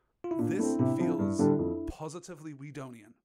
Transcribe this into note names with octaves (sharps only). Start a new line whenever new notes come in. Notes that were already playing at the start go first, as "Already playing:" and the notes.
F4
E4
A#2 D4
A3 C4 E4
C3 E4
F3 C4
G2
D3 G3 D4 A4
F2